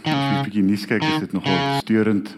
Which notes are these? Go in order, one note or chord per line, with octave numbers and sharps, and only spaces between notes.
D#3
C#3
D#3
C#3